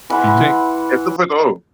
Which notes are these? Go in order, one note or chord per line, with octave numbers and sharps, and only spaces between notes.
E3 F#5 B5 C6